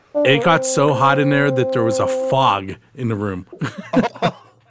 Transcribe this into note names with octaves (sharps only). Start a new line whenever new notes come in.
D4
C4
A#3
C4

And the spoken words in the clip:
It got so hot in there that there was a fog in the room. Oh,